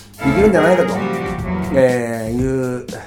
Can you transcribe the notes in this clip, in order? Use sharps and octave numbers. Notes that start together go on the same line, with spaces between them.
D2 C#3 C4 E4 A4 F5
F#3 G#4 A#4
A#2 C#3 F3 G3 F#4 G4
E2 F#3 A#3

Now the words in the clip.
できるんじゃないかと、えー、いう